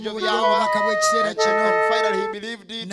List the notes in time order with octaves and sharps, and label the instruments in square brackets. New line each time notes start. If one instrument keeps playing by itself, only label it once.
[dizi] F#4
[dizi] B4 [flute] B5
[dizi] D#5
[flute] D#6
[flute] A4 [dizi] D#5